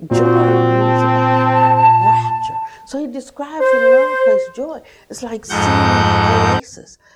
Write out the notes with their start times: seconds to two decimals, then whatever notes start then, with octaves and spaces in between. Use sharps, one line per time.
0.11 A#2 C4 F#4
0.80 A5
3.61 C5
5.50 F2 G#2 F#5 G6